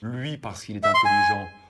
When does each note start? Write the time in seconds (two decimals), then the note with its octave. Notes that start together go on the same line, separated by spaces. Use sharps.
0.83 E5
0.94 C6
1.05 G#5